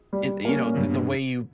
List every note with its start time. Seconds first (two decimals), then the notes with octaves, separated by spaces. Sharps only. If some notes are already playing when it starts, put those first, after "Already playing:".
0.13 G3
0.45 A#3 C#4
0.77 G2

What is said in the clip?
In- You know the, the Mhm. way you.